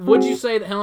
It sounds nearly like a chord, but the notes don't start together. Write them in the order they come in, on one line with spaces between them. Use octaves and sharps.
C4 G#4 F#4